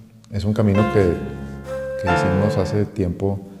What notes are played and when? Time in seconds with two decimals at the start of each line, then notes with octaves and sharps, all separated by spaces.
0.75 C#2 F4 C5
1.66 C5
2.07 D3 E3 A3 F5 A5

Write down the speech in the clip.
es un camino que, que hicimos hace tiempo